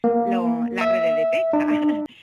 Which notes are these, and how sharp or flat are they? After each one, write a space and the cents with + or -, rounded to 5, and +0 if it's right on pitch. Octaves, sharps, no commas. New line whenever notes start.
A#3 +10
E5 -10
D4 +35